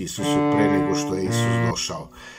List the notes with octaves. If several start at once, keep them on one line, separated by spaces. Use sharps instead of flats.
D3
A#2